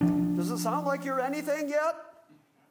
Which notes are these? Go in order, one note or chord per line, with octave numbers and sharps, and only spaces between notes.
F3 D4